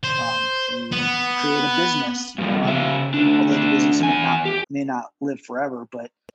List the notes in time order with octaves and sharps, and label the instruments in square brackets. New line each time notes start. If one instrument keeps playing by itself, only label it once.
[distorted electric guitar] C5
B3
[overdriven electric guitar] G2 F3
C#3 E5
D2 D4
D2 D4
E2 G#5
G4